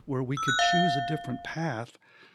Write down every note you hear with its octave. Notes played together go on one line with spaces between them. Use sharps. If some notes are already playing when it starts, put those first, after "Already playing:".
E6
F#6
F5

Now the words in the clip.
where we could choose a different path,